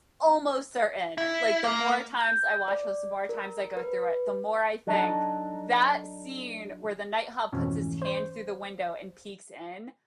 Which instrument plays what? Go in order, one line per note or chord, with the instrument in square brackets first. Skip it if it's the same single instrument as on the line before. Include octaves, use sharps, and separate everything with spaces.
[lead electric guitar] E4
A#3
[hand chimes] G6
D5
A#4
B4
[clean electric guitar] F#3 D4 D#4 A4
[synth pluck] F2 G#2 B2 E3 A3 C#4
C5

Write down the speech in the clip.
almost certain, like, the more times I watch this, the more times I go through it, the more I think that scene where the Night Hob puts his hand through the window and peeks in,